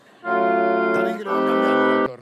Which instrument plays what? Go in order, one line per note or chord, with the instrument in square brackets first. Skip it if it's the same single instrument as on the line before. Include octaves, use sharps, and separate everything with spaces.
[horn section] F#3 A3 C#4 F4
A3 C4 D#4 G4 B4